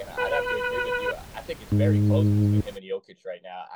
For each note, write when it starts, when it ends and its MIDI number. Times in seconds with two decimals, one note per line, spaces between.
0.17 1.11 71
1.72 2.60 44